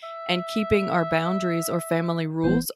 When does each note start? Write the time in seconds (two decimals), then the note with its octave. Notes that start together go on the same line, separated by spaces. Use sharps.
0.03 E5
2.43 A1 E3 B3 C5